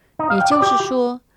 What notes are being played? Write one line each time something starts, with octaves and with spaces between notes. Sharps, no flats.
D#4
F5
G5
D5
G4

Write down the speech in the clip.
也就是说，